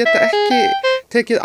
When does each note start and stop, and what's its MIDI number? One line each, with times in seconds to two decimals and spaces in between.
0.06 0.31 76
0.33 0.50 68
0.51 0.77 79
0.84 0.95 72